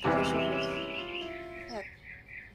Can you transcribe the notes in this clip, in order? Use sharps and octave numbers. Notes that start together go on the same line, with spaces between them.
E2 C3 E3 G3
G#3
E4
E4
C#4
E4
F4
E4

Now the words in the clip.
Tá, deixa eu ver. É,